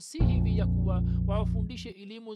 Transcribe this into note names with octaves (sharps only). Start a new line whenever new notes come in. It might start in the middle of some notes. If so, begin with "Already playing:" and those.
A#1 F2